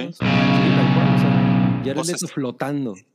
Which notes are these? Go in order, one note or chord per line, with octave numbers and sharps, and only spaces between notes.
B1 C#3